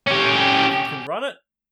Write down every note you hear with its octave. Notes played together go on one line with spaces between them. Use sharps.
C#4 G4